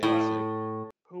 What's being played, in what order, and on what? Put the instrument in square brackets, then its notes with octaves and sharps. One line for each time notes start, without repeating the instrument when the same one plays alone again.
[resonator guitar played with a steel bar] A2